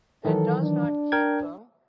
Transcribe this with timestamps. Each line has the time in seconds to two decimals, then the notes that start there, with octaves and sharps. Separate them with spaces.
0.25 D#3 E3 F#3 A4
0.63 D4
1.12 A#4 G5 G#6